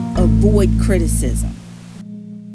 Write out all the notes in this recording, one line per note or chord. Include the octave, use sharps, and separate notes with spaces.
A1 A3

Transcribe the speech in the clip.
avoid criticism.